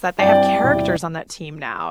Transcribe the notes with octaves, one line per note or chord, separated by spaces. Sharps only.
G2 G3 C4 E4 D5 G5
E2 C3 G3 E4